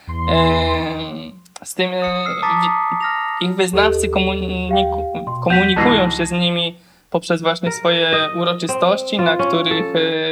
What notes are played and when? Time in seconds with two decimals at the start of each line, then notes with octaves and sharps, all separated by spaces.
0.07 E2 C6
2.02 D#6 C#7
2.26 E6 F6 C7
2.42 A5 A#5 D6 D#6 A6 B6
3.01 F6 A#6 F7
3.73 D#2 G4 A4 D#5
4.69 G4 F5 G5
5.27 B2 C6
5.50 E2 F#4 G6 B6 D#7
5.76 C2 G#2 B2 E3 A5 A#6 C7
7.66 A#4
8.13 D#5
8.69 C4
9.19 F4
9.39 C#4
9.71 A4